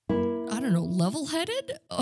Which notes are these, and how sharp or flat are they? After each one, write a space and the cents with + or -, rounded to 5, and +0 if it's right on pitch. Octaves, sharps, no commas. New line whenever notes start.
A#3 +20 E4 +0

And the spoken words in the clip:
I don't know, level headed